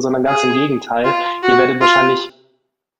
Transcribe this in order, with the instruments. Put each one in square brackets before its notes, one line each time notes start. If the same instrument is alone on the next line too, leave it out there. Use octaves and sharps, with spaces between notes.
[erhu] G#4
F4
F#4
F4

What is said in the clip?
sondern ganz im Gegenteil. Ihr werdet wahrscheinlich